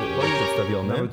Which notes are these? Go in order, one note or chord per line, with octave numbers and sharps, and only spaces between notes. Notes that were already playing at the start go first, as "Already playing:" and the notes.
Already playing: C#4 G4
A#4 C#5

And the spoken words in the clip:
y, Oj, przedstawiony. Nawet